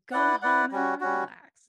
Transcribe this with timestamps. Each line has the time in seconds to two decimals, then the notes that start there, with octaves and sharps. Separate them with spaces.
0.12 E4 B4 D5 F#5
0.42 E4 B4 D5 F#5
0.72 G3 C#4 F#4
1.01 G3 C#4 F#4